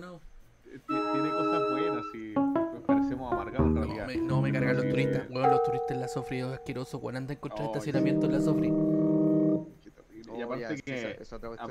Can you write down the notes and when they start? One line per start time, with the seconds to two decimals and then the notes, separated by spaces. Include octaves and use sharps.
0.89 D#4 G#4 E6
2.36 C#4
2.56 E4
2.89 C#4
3.32 F4
3.59 D#2
4.15 E4 F4
4.30 C#3 G#3 C#4
4.43 G#3
4.59 C4 B4
4.92 A#4 B4
5.44 A4 A#4 F#5 G5
7.94 D#3 E3 G3 D#4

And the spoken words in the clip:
no. Ti- Tiene cosas buenas y parecemos amargados en No realidad. me, no me cargan los sí, turistas, sí. weón, los turistas en la Sofri es asqueroso, weón, andan contra Ay, estacionamiento en la Sofri. Y aparte ya, que, esa- esa otra cuestión.